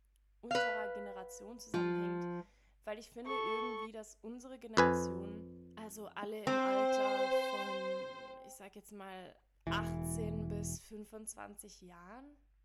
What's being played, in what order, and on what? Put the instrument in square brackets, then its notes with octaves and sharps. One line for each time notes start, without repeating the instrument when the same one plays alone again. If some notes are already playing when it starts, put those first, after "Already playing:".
[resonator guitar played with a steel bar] B4 F5
[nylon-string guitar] F3 F4
[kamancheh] A4 C#6
[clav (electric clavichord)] F2 B4 G#5
[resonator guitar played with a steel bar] C4 [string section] C5
[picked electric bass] E1 E3